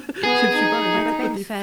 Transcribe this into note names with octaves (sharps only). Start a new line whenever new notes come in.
B3 G#4
D#4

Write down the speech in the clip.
je suis pas, j'ai Ouais, pas de côté fan.